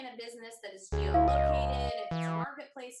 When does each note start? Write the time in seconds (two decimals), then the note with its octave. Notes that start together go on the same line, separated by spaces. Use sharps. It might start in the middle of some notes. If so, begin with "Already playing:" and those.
0.92 D2 G#4
1.14 E4 F5
1.28 C#2 D#5
2.11 E3